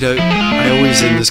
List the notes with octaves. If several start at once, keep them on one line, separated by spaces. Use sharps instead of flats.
F3 E4
G#3 G#4
F4
A3 D4
B3
A3 C4
C4
E3